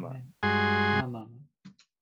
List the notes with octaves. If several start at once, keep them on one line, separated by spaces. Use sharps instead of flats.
G2 G#3 F#4 G#4 G#5 C6